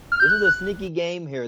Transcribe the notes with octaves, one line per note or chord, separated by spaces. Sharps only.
F6
G6
F#6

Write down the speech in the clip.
This is a sneaky game here.